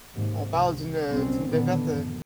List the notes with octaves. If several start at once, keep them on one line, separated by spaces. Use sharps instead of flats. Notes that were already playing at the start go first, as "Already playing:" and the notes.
D#2 G#2 C3
C2
F#1 C2 B2 C4 C#4
A#2 D3 D#3 B3
A1 F#2 A2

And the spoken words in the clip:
On parle d'une défaite